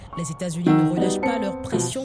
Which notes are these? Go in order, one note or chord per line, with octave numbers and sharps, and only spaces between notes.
C#6
D#3 F#5 E6
G3 B3 D#4 F#4
B3 C4 A5 C#7
B2 F3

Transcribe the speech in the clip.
les États-Unis ne relâchent pas leur pression